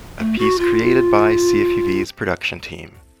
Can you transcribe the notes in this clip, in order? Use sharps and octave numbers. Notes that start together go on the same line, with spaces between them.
A3
F#4
F4